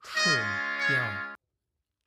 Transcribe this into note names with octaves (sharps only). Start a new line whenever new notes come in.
G#3 C#4 F4 D#5
C#5